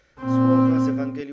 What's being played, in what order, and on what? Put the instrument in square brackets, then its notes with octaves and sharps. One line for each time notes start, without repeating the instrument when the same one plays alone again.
[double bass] A#2 C4